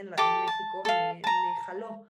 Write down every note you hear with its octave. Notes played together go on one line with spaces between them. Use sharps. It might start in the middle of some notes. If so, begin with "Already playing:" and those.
G4 A4 A5 D6
A5
A4 F5
A5 A#5